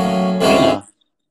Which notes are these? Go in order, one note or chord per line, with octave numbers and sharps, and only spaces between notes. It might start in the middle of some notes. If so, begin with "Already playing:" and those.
Already playing: A2 F#3 A#3 C#4
D2 C3 E3 G#3 C#4